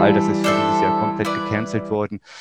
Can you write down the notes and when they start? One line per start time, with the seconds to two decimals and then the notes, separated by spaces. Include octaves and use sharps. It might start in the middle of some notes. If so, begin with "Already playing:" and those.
Already playing: E3 G3 D4 F4 A4 E5
0.44 D4 A4 C5 E5
1.25 E4 B4 D5